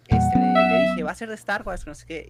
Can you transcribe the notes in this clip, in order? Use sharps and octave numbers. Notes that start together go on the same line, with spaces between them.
E2 A#2 G3 F#5
F#3 B3 C#4
E5